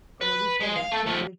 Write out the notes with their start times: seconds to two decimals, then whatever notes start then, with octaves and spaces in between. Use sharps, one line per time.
0.21 B4
0.60 G#3
0.76 F5
0.91 A3
1.06 F3 A3